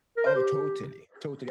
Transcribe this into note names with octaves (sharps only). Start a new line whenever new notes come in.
A#4
C5
G4